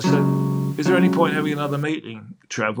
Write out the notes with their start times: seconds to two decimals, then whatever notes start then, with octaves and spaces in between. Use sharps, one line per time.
0.04 C#2 C#3 F#3
0.86 C#2 C#3 F#3